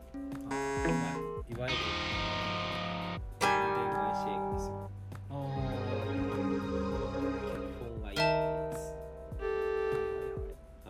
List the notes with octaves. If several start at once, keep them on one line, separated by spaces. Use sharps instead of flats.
C#4
C#3 G#4
E3 B3
G#4 A#4 C6
F3 D#4
D#3 G3 G#5
G2 C#4 G#4 A#4 C5 D#6
D#3 A#4 E5 A5
G4 A4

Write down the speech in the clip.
はまあ、いわゆるねどんでん返し映画ですよ。脚本がいいやつ。いはいはい。